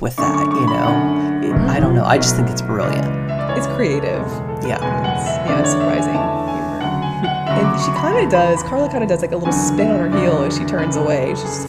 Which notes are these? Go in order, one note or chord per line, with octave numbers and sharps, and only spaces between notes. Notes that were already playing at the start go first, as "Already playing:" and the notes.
F#2 D3 A3 C#6
C#6
C#6
B5
F#2 D3 A3 F#5
B1 B2 F#3 A3 E4
B1 B2 F#3 A3 E4
C#2 C#3 E3 D5
E5
D5
C#2 C#3 E3 C#5
B4
A4
F#1 E2 B2 G#3 A4
G#4
A4
B4
F#1 E2 B2 G#3 G#5
F#5
E5
E2 D3 A3 E4 D5
C#5
E5
G#5
E2 D3 A3 E4 A5
G#5
D2 C#3 F#3 F#5
G#5
F#5
D2 C#3 F#3 E5
D6
C#6
B5
E2 C#3 E3 A5
B5
B5
E2 C#3 E3 A5
F#1 E2 D3 F#3 G#5
E5
F#1 E2 D3 F#3 D5
F#1 F#2 C#3 B4
A4
A4
C#3 G#4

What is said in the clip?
with that, you know. It, mm-hmm. I don't mm-hmm. know. I just think it's brilliant. It's creative. Yeah. It's, yeah, surprising humor. And she kind of does, Carla kind of does like a little spin on her heel as she turns away. She's just